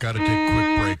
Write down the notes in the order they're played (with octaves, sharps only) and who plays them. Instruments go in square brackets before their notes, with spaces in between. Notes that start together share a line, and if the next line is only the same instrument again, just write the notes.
[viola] D#4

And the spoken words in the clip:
Got to take a quick break.